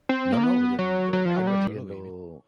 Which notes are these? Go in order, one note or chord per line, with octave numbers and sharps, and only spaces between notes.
C4
A#3
B3
F#3
F#3
F3
F#3
G3